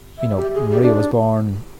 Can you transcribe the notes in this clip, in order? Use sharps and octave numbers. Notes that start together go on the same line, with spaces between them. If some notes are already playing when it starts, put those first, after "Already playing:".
E5
G4
G#4
G4
D4